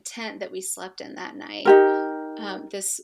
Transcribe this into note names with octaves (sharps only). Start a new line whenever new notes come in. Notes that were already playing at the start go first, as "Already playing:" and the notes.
D#4 G4 A#4